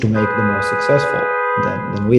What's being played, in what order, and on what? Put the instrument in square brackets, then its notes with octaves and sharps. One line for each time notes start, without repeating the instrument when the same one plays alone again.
[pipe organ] G#4 B4 C5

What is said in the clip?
to make them more successful than, than we